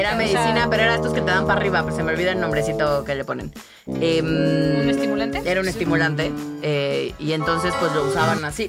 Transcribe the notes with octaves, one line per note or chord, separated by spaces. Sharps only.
D#2
A2
C2
C#3 C#5
D3
A3 C4 A4 C#6
C#4 B5
G4
B2 G#3 G4 A#4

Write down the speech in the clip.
Era sea, medicina, pero era estos que te dan para arriba, pero se me olvida el nombrecito que le ponen. Em, ¿Un estimulante? Era un Sí. estimulante. eh, y entonces, pues lo usaban así.